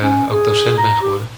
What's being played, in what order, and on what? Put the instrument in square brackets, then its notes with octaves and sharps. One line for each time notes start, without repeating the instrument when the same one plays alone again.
[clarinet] C#4
G#4
A#5
G4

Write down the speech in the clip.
uh, ook docent ben geworden.